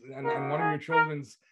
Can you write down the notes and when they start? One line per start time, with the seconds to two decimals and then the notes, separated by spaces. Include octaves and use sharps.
0.22 A#3 D#4 F#4 A#4
0.57 G#4
0.91 A#4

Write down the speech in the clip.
and, and one of your children's